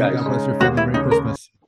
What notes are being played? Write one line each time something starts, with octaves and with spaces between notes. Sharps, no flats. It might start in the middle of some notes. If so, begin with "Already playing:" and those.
Already playing: C#3 D#4
G#3
D#2 F#4
E4
C#3 D#4
A#4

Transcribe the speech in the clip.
guys. God bless your family. Merry Christmas.